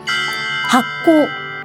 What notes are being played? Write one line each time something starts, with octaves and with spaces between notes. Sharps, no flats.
E6 F6 G6 B6 C7 F#7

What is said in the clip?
発酵